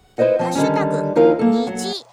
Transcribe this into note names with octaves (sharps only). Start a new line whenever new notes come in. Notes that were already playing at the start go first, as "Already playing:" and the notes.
E4 B4 C5 D#5 F#5
F3 C4
D3 D#3 G3 C#4
D#2 F3 D#4 E4 A#4 F5
A#3 A4
F#3 F#5